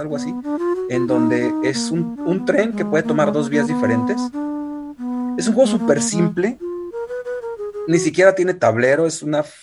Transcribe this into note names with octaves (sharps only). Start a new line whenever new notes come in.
B3
D4
F4
F#4
F4
D#4
D#4
A#3
A#3
D4
B3
G#3
A#3
G#3
A#3
A#3
B3
D4
B3
G#3
A#3
A#3
G#3
F4
A#4
B4
B4
A#4
G#4
G#4
F#4